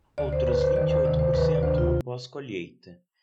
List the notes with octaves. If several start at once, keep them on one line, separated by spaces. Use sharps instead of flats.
D2 D3 D5
C5
G2 D3 B4
C5
D#2 D#3 D5
C5
D2 C3 D#3 D5
C5
G2 D#3 B4
D5
D2 C3 D#3 C5
F4